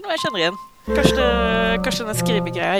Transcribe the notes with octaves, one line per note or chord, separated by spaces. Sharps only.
C6
C2 A3 A4 C5
C2 F#3 D5 D6
E1
B2 F3